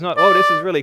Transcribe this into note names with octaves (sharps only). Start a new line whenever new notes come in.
D5